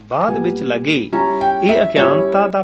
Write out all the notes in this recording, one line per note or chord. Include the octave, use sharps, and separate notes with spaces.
A#2 G3 B3 G#5
G3 C#4 E4 A#5
G5
E5
G3 C#4 E4 C#5